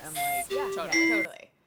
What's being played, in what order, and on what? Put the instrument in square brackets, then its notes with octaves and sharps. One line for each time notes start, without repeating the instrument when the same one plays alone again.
[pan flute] F5
G4
[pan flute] E4 [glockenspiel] B6 C7